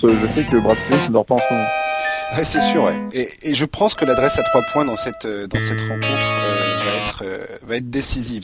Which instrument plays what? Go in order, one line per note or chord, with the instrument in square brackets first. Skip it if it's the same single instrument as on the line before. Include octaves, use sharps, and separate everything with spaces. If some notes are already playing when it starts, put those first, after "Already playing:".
[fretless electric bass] G#1 A#2 [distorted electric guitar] G2 D#3 [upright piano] B3 E7
[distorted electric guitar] G3
[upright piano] F1 [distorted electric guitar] G#5 A#5
[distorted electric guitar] D2 A#4
[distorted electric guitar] D#3 B3 [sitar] F3
[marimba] C5 E5 [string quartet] D#5 G5
[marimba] A6
[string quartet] G#3 B3 [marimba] F5 F#5 G6
[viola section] E5
[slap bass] A2
[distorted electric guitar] C#4 [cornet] D#5
[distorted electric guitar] G#2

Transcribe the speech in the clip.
Je sais que Brad Stevens ne dort pas en ce moment. Ouais, c'est sûr. Ouais. Et, et, je pense que l'adresse à trois points dans cette euh, dans cette rencontre euh, va être euh, va être décisive.